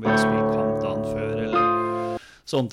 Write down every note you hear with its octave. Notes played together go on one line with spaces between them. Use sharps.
D2 A2 A4 C#5 G6
F4 C5 D#6